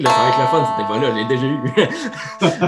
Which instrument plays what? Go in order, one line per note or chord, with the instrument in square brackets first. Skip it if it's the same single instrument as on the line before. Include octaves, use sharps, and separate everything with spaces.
[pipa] A3 A#3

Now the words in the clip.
Là, ça va être le fun, ce débat-là. Je l'ai déjà eu.